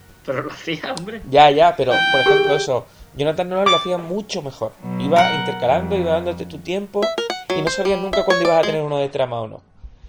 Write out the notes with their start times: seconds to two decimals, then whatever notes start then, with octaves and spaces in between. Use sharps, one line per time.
1.91 G5
2.26 G4 G#4 A#4
3.66 D6
4.81 B2 F#3
5.16 A#4 F#5
5.66 F2
7.02 E5
7.18 A#4
7.30 F#5
7.50 F#3
7.67 C5
7.85 G3
8.13 E5
8.30 C#5
8.45 D5
8.63 G#3